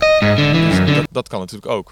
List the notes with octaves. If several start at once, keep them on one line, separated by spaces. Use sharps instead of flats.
D#5
G#2
D3
E3
F#2
D3